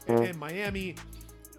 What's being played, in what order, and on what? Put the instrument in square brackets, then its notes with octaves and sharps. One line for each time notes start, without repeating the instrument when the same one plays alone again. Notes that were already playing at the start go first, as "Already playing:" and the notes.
[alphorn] A#2